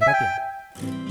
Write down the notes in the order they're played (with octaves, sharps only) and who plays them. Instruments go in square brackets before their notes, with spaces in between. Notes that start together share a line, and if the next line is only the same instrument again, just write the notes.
[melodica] E5
G#5
G5